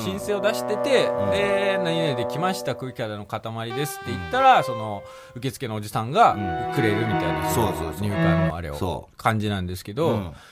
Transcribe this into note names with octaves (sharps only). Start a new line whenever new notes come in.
B2 D5
G4
C5
E3 F#4 F#5
E4
D#3
E3 C#5 E5